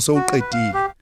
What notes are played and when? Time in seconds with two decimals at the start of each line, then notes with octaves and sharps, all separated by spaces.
0.15 F#4
0.40 B4
0.52 F5
0.74 G4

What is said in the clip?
sewuqedile.